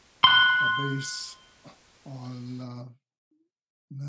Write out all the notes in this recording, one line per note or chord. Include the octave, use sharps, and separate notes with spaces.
C6 F#6